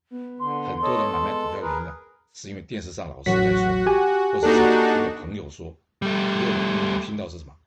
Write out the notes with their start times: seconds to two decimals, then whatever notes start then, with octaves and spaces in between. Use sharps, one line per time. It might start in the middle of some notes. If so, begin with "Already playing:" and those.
0.11 B3
0.40 D3 C6
0.83 A4 C#5 D#5
1.15 G#3
1.60 G#4 A#4 B4
3.26 A1 F#3 F#4 B6
3.86 G4 G#5
4.43 A#3 D4 D#4 F#4 A4
6.02 G3 A3